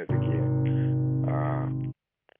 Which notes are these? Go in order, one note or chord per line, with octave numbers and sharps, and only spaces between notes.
G#1 C3